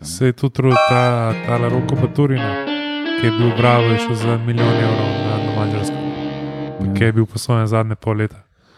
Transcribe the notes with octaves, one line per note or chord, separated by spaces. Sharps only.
D#5 G5 C#6 D6
F3 G#4 A#4 C5 C7 D#7
G#3 A#6
C3 A#3 D#4 G#4
C2 A2
G#2 D#3 A3 C4
C#3
D4
E4
F#2
A3
A#3
G2
C#2 C3 D#3 F3 A#3 D4